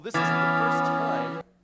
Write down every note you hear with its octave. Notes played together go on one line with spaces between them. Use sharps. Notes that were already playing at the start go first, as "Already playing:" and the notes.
E3 B3 C#4 D6 F6 A6